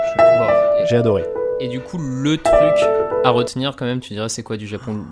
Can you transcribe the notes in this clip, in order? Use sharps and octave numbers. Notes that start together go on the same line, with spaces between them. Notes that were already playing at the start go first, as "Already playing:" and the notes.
Already playing: E5
E5
D5
B4
A4
B4
E5
D5
A4
A4
B4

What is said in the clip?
Bon, J'ai adoré. et du coup, le truc à retenir quand même, tu dirais, c'est quoi du Japon?